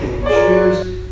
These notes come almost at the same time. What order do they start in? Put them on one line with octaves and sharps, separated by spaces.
C#5 D5 G#4 F4 A#4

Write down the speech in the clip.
they have schmooze.